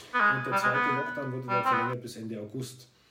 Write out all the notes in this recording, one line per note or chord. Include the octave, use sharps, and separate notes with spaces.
B3
G#3
G3
G#3
B3
G3
C4
B3